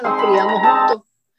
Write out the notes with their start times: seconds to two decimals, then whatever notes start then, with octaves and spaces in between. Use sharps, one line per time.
0.04 G#3 C4 D#4 C6
0.19 B5
0.34 A#5
0.49 A#5
0.63 G#3 C4 D#4 A5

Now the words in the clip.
Nos criamos juntos